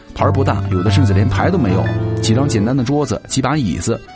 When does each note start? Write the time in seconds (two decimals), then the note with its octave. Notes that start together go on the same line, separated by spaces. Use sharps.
0.19 G2
0.71 E6
0.86 G2
1.36 F2
1.69 A2
1.86 A6
2.23 C#4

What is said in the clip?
牌不大，有的甚至连牌都没有，几张简单的桌子，几把椅子，